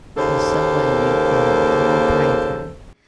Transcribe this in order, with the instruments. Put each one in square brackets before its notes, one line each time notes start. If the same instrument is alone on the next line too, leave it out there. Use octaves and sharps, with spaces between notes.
[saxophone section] D#2 C#3 A#3 A4 C5